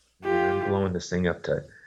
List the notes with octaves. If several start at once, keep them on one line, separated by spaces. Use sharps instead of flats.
F4 G4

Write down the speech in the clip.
Yeah, I'm blowing this thing up to